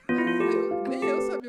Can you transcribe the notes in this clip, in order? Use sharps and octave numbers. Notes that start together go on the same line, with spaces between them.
B3 F4
E4
F3 F4
A3 G4
B4
F4
C4
A3 G4
B4